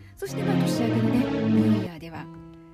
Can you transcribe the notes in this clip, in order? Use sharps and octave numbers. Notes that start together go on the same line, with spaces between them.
C#3 F3 C4 D#4
A#2 A3 D#4
D#3 A3 C#4
A2 A3 D#4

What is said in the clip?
そしてまあ年明けのねニューイヤーでは。